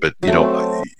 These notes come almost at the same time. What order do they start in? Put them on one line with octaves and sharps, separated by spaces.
F#3 A3 C4